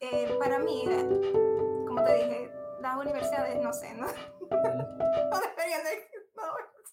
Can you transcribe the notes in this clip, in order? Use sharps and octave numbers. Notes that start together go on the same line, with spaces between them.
D5
B4
B4
A4
F#4
G4
A4
A4
E5
D5
D5
E5
D5
D5
E5
E5
D5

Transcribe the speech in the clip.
para mí, como te dije, las universidades, no sé, no, mm. no deberían de, no,